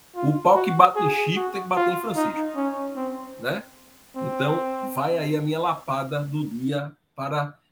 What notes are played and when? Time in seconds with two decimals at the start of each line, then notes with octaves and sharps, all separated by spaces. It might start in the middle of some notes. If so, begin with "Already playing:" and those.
0.16 F4
0.55 F#4
0.96 G#4
1.36 F#4
1.76 F4
2.16 D#4
2.56 C#4
2.96 C4
4.16 C4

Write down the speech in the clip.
o pau que bate em Chico tem que bater em Francisco. Né? Então, vai aí a minha lapada do dia para